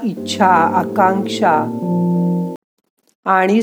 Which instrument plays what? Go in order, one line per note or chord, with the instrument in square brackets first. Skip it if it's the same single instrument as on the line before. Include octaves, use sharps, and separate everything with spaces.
[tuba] G2 [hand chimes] A#3 D#4 G4 C5
[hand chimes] A#3 D#4 G4 C5
[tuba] A2 [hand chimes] A#3 D#4 G4 C5
[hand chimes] A#3 D#4 G4 C5
[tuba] A#2 [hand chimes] C4 D#4 A#4 D5 A5
[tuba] F3 [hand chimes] C4 D#4 A#4 D5 A5
[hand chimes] C4 D#4 A#4 D5 A5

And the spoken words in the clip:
इच्छा आकांक्षा आणि